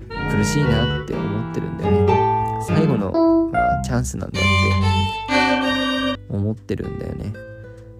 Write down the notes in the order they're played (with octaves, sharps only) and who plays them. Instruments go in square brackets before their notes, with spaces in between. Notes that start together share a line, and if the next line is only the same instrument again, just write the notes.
[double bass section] F1 D3 G#3 [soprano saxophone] A#4
[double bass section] D2 [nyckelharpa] F#4 B4
[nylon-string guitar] E3 A#3 G4
F#2 G3 G#4
A2 G4 A4 G5 A5
G2 F3 G#3
[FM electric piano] E4
F5
C2
[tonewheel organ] F#2 G3 [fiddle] D5 C6
[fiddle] A4
[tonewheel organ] C4 D5 G6 [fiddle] D4 F#4
[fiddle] A#5